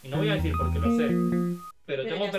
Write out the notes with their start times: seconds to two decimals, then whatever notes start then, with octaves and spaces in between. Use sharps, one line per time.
0.15 D#3
0.39 E2
0.54 D#6
0.62 E2
0.85 A#3
1.09 F3
1.32 F3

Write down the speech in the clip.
Y no voy a decir porque lo sé, pero, Pero tengo está.